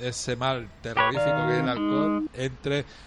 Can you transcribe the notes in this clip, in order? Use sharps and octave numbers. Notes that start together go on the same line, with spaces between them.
G4 B4 C#5
D#3 D5 F5
F#4
C4
G#3 D#4